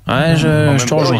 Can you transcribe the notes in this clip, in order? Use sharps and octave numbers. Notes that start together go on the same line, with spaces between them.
E3
E3
C#3
A#3
A2